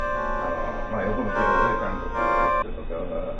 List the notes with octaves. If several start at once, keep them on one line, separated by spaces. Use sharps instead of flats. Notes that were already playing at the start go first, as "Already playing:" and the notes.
Already playing: C5 D5
A3 C#4 F#4
G#3 C#4 F4
G#3 C4 F4
B4
G#3 C#4 F#4 A#4 C5
C#4 E4 G#4
A#3 C#4 F4 C5 D5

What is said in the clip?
あの、まあ、よその地方で韓国エステとかは。